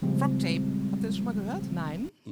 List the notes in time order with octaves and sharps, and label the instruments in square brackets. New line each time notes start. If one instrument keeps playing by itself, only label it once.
[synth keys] A#2 C#3 F3 G3 G#3 C4